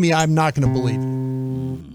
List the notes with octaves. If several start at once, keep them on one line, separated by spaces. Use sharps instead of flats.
C3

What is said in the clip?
me, I'm not going to believe you. Mm.